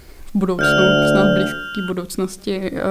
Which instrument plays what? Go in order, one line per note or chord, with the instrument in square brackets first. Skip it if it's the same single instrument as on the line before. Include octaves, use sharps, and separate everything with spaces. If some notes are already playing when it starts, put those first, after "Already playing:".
[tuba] D2 [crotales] F6 G6 F7